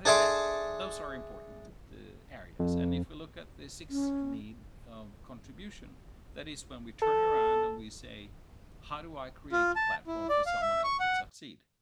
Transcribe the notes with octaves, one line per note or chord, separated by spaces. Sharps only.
D4 G#4 A4 E5 C6 D6
F2
C#4
A4
F4
A5
E4
D5
F5
E5
C#6
F#5